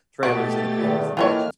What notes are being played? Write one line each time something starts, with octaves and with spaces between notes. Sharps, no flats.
B2 A3 F#4 G4 A6 D7
E2 D3 D#3
A2 D#3 E3 A#3 F4 C5 C#5 F6